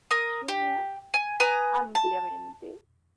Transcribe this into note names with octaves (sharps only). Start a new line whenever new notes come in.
A#4 D#6
G4
G#5
B4 G#5 A#5 D#6
A5